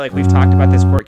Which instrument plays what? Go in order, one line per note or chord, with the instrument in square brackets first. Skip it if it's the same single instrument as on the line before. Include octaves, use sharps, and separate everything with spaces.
[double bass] F#2